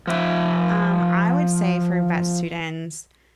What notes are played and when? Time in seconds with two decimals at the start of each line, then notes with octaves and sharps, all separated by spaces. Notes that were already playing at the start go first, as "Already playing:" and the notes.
0.07 F3 E5